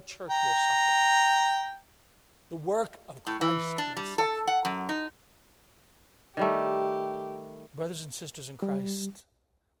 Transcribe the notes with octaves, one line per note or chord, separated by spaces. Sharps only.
G5 A#5
A2
E3
D4
G3
A4
F#5
F#2
D#4
D#3 G3 A3 G4
G3